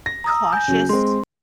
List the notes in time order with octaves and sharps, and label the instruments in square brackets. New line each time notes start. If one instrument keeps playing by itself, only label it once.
[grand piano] A#6
[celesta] A#5 D#6 E6
G#5 G6
[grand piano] C#3 F#3
[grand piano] G#3 C4 [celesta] C6